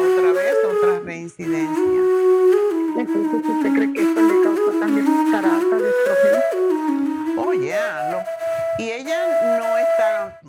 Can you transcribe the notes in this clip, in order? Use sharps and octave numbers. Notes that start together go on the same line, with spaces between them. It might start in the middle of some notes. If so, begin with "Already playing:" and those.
Already playing: F#4
C#5
A4
G#4
E4
D#4
F#4
G#4
E4
D#4
E4
D#4
D#4
C#4
E4
E4
F#4
E4
G#4
E4
C#4
D#4
D#4
E4
F#4
B4
C#5
E5
F#4
D#4
C#4
D#4
E4
F#4
D#5
F#5
E5
E5
E5
E5
E5